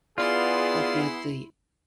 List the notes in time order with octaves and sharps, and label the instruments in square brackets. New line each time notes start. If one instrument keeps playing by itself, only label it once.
[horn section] B3 G#4 [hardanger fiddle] E4 C6 [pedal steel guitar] F4 [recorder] D5